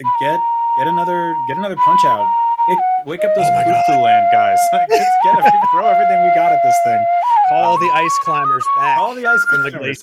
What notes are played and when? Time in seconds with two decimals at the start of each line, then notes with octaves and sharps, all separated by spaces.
0.05 B5
0.15 A#5
1.78 B5
2.18 A#5
2.58 A#5
2.79 F#5
3.19 D#5
3.39 F5
4.91 F5
5.01 F#5
5.21 A#5
5.41 G#5
5.62 B5
5.83 F5
7.23 B5
7.30 A#5
7.37 G#5
7.44 F#5
7.64 A#5
7.77 C#6
7.85 B5
8.05 C#6
8.25 C#6
8.45 D#6
8.60 D#6
8.65 C#6
8.86 A#5
9.26 F6
9.46 F6